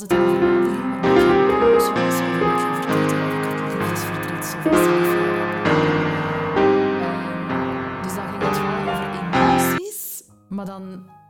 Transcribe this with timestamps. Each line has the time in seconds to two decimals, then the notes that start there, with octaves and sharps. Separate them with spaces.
0.10 F2 C3 G3 C4 F4
0.42 F4
1.03 A#2 G3 C4 D#4 G4
1.16 F4
1.29 G4
1.49 G#4
1.62 A#4
1.74 G#4
1.96 A#2 F3 C4
2.41 G#4
2.88 G#2 D#3 G#3 C4
3.80 G#1 G#2 F3
4.66 D#4
4.72 G#1 G#2 F3 G#3 F4
5.65 G1 F2 D#3 A#3 D4
6.56 G#2 G3 C4 D#4 G4
7.49 G1 F2 C3
8.41 D#2 D3 G3 D4 G#4
8.87 F5
9.33 F2 C3 F3 G5
9.42 G#5
9.49 G5